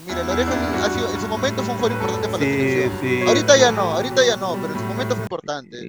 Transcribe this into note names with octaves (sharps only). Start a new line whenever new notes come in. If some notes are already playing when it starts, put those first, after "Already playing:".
E2 E4
E2 E4
D4
E2 E4
G2 F#4
G2
G2
A2
G3
A2
B4
F#2 A4
F#2
F#2
F#3
G2
F#3
C#5
A2 B4
E3
A4
E3
G4
B2
F#3
B2
G3
A2
A2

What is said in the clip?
Mira, el Oreja ha sido, en su momento fue un jugador importante para la Sí, selección. sí, ahorita sí. ya no, ahorita ya no, pero en su momento fue importante.